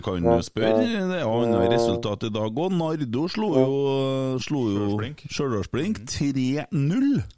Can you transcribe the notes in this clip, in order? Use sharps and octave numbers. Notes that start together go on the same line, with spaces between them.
A#2
A2
A#2
C3